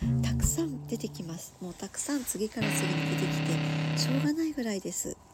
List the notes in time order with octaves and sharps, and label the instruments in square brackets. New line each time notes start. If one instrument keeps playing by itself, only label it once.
[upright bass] D#2 C3
D3 D4
[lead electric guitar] D#3 C#4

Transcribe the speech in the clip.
たくさん出てきますもうたくさん次から次に出てきてしょうがないぐらいです」